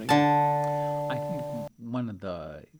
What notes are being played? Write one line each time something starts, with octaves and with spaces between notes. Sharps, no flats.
D3 A5